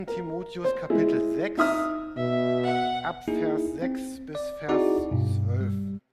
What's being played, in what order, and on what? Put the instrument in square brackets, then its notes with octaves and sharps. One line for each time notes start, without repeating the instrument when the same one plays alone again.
[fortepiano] A#4
C5
G#3 E4
D#4 E5 D#6 F6
[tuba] B2 [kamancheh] E5
[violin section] F#5
[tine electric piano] A#3 D#4 E4 G#4
C4
D5
C4 D#4 E4 F#4 G#4 D5
G2 B2
G3